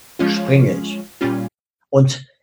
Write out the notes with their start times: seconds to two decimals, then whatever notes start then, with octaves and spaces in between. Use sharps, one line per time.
0.19 F3 G#3 C#4 F4
1.21 A#2 G3 C#4 F4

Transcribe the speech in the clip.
springe ich. Und